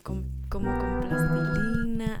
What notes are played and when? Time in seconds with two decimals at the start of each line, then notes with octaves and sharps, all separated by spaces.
0.08 C2
0.61 A#1 B3 G4 A#4 G6
1.11 D#3 E3 F6 G#6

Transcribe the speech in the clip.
con- como con plastilina,